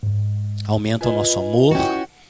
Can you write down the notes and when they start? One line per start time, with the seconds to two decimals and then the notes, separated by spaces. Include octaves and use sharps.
0.03 G#2
1.01 F4 B4 D#5 G#5
1.71 C#4 E4 F#4 G5